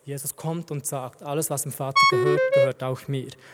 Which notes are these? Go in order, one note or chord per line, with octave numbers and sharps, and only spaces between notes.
C#6
F#4
F#4
C5
C#5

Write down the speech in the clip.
Jesus kommt und sagt, alles, was dem Vater gehört, gehört auch mir.